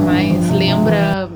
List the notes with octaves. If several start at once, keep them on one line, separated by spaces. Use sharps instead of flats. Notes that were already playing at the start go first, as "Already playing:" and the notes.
Already playing: A1 G2 E3
G2
F3
C3
C3
E3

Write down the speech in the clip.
mais. Lembra